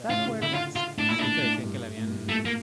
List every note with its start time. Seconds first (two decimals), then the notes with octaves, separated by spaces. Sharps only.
0.10 A2 F4
0.25 C#3
0.39 D3 E4
0.54 F4
0.76 F4
0.98 A2 D4
1.09 A#2 E4
1.19 A2 D4
1.42 A2
1.63 G2
1.85 A2
1.97 A2
2.07 G2
2.18 A2
2.29 A#2 A3
2.45 A#3